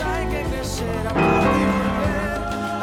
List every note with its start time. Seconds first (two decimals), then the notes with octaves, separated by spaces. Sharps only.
0.05 F#4
1.15 D#1 E3 G3 A#3 G4 D#7
1.43 C2 G2 C5 C#6